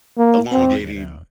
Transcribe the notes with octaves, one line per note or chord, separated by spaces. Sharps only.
A#3
C4